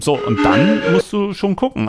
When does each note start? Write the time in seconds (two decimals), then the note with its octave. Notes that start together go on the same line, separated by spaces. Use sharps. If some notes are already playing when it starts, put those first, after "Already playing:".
0.16 G#4
0.36 D4
0.51 C#5
0.84 A#4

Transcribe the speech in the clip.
So, und dann musst du schon gucken.